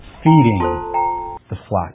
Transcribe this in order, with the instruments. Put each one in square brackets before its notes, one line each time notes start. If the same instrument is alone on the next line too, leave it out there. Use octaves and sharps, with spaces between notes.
[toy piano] G5 A#5
F4 A4 C5 A5 C6
G5 A#5